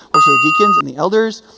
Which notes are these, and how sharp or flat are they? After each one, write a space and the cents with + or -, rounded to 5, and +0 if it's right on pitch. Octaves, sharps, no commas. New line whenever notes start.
D#6 +0